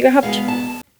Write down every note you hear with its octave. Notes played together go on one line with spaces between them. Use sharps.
B2 G#3 B3 F5
A5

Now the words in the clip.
gehabt.